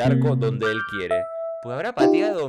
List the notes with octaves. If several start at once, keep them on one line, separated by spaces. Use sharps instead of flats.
C3 A#3
D6 F6 G6
E5
D#4 F4 G4